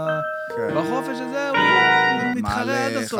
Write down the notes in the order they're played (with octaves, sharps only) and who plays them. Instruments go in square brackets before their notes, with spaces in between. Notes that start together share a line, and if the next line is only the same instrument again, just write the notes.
[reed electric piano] D#5 E6 G6
A#4
[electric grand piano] D#3 [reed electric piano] E4
[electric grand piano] C3 F#3 G#3 [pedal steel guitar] A#4 B4 [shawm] A#5
[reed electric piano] F#5 B5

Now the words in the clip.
כן, בחופש הזה הוא מעלה מתחרה עד הסוף.